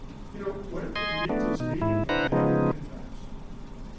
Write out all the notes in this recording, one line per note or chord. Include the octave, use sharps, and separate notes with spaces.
D#5 G#5 C6
A3 B3 D4
B2 D#4
G#2 E4
D4 E4 B4 C5 F#5 A#5
C#3 F3 G#3 B3 D#4